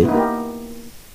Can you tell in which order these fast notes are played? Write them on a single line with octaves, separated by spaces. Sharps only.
B3 E4 D#4 A#3 G4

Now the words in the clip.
hein.